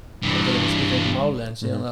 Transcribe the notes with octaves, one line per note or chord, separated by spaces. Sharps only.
G2 E3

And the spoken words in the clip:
þetta leikur skipta einhver máli en síðan Mhm.